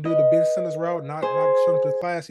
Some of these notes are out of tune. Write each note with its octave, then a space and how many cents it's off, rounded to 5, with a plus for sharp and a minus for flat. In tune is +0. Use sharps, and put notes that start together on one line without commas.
B4 -20 D#5 +0
G#4 +10 C5 +0 G#5 +0